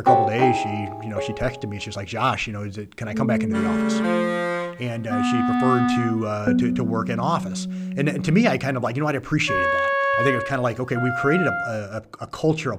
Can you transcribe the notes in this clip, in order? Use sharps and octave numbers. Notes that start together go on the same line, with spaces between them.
C4 F#4 G4 A4 C#5
D#4 E4 G4 G#4
G#4 C#5
A3
C#3 G3
F3
B3
F#3 B3
C#5
F5